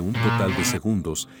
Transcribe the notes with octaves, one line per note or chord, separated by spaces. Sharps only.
A#2
C3
B2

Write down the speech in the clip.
un total de segundos